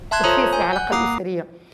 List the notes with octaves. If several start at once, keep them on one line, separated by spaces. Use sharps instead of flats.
E5 A5 C6 F#6 G#6
F4 A4 C5 C#5 A#5 D#6
G#5 G6
F#5 F#6
A#3 A#5 D6 D#6 C7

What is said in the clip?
تبخيص العلاقة الأسرية.